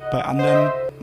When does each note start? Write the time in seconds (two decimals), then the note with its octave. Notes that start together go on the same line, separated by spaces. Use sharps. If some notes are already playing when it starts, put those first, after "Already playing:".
Already playing: D#5 F#5
0.39 C5
0.47 D#5
0.54 C5 E5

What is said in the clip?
bei anderen